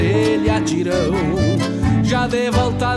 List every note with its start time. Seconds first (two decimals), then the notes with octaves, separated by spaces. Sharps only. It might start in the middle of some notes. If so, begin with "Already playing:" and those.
Already playing: G#4
0.14 D#4
0.58 C#4
1.04 F#3
1.50 C#4
1.95 A3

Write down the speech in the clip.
ele a tirão. Já de volta